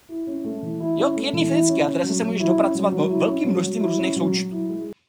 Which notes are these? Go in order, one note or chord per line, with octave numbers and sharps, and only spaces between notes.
E4
C#4
A3
E3
E4
C#4
A3
E3
E4
C#4
C#4
F#3
F#3
E4
C#4
F#3
F#3
E4
C#4
F#3
F#3
E4
C#4
F#3
F#3
E4
G#3